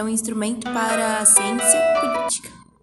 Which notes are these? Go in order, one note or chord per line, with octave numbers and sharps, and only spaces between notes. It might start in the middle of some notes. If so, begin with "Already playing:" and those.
B3
D#5 E6 F6 G6
G4 B4
E5 F#5
D5 D6
B4